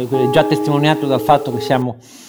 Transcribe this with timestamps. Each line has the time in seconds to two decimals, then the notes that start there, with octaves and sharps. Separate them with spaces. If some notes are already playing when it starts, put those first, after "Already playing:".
0.14 D#4 G#4 G#5
0.37 D#4
0.60 D#4
0.83 D#4
1.06 A4
1.29 A4
1.52 C4 G#4 G#5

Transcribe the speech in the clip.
è già testimoniato dal fatto che siamo